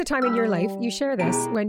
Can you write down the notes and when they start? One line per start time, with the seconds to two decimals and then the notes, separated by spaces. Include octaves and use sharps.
0.22 G3 D#4 G4 B5 E6
1.20 B2 G#3 E4 G4 C5 A#5 D7